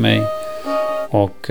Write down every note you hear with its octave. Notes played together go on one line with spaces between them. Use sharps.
D#5
C#4 D#5